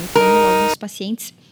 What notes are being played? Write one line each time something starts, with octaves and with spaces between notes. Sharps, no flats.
D#4 A#4